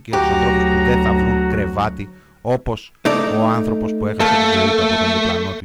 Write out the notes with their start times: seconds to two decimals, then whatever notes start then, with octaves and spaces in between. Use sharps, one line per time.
0.13 D2 F#3 F#4 G4 A#5
3.05 A3 D#4 D5
4.20 A3 A#3 A4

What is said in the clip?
και για τους ανθρώπους που δεν θα βρουν κρεβάτι όπως ο άνθρωπος που έχασε τη ζωή του από τον διπλανό του